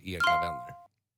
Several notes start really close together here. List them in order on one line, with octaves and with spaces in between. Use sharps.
F6 C6 F5